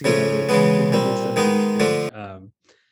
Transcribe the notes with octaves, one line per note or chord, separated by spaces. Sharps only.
C#3 F3 A3 C#4
C#3 E3 G#3 B3
A#2 G3 C4
D#3 G#3 B3 D#4
D3 F3 A3 D4